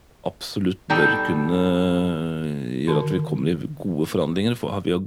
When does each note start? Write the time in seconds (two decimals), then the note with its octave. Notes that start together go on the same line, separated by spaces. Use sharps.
0.90 B2 G3 D#4 A4 G5
2.87 D3 D#3 F#4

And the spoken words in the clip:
absolutt bør kunne gjøre at vi kommer i gode forhandlinger. Vi har